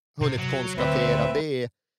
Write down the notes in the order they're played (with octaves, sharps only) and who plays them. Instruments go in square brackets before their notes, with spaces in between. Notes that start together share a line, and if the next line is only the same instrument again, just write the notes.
[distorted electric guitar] C3
F#3
[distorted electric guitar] D2 [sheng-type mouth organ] C4 B4 E5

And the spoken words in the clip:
hunnit konstatera det